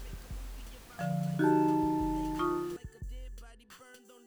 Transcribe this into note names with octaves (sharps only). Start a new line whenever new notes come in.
D3 F3
D#4 F#4 G4 A5
F4 C#6 D#6